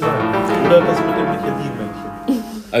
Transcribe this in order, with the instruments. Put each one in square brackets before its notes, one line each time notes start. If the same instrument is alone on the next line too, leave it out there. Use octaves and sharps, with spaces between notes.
[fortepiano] A#1 A3 A4
A2 F3
A#1 G3 G4
A2 F3 G#3 G#4
D#2 G3 G4
C#3 F#3 A3 F4
D#2 E4
C#3 F#3 A3 E4
G2 F4
E3 G#3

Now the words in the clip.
sein. Oder das mit dem Michelin-Männchen. Aber